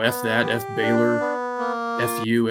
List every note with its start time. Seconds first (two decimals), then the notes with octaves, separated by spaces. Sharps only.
0.05 B3
0.43 G4
0.82 D4
1.20 B3
1.59 A#3
1.97 F4